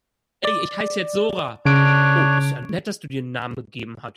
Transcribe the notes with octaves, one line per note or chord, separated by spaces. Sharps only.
D5
C#3 D4 C#5 D7